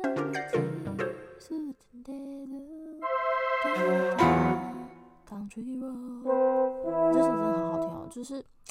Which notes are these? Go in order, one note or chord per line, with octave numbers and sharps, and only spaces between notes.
C#4 F4 C5 E5
D3 C#4 D4 F4 G4 A#4
D5 F#5 G6 A#6 C7
C#3 E3 G3 F4 A4 A#4
F#2 B2 G3
F4 F#4 G#4 A4 C5 C#5
C5 E5 C6
F#3 C5
E2 F4 F#5 B5
C4 B4 C5
E3 E4